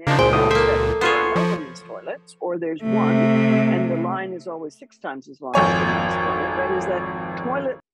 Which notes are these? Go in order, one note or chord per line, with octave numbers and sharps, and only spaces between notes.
C#3 F3 A#3 D4 D#4
G#1 C#2 A#2 G#4 C5 G5
B1 E2 A2 A4 D#6
A#3 C5 E5
B3 F4 G#4 C5 C#5
F3
C3 A3
G#1 F2 C#5 G#5